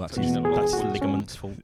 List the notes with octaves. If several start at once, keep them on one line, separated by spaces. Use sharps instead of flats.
E2 B2 F#4
G#4
F#4
C#4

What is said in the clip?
That's his, Touching a lot that's his ligaments fault.